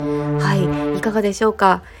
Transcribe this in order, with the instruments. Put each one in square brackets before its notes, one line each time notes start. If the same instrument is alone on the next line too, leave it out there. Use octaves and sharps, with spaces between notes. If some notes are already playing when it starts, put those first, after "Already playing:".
Already playing: [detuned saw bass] D3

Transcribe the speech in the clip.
はいいかがでしょうか、